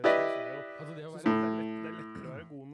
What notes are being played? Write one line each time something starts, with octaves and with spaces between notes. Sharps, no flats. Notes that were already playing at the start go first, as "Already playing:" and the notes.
E4 G4 B4 D5 D#5
A2